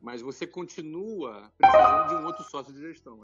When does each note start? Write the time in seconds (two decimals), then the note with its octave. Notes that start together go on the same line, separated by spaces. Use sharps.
1.63 G5
1.68 C6
1.74 D#5
1.79 F#5
1.84 D#6